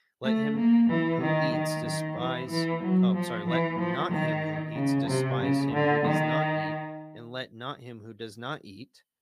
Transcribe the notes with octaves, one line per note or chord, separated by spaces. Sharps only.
A3
A#3
E3
D#3
D#3
D#3
E3
E3
F#3
F3
E3
F3
D#3
C#3
C3
C#3
D3
D#3